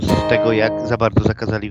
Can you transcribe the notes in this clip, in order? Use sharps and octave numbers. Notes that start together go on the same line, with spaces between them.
G#2 D#3 C5 D#5